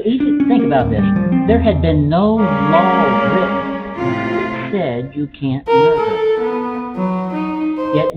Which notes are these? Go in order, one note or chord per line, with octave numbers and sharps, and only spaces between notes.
D4
C#4
A#3
D1
G3
F3
C4
E2
E2
G3 G#3 A#3 C#4
A2 C3 F4
A#4
A4
B3
F#3
D#4
C5